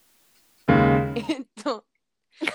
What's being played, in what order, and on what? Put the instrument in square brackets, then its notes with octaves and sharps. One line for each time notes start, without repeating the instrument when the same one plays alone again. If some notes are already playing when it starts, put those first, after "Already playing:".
[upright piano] D#2 C#3 G#3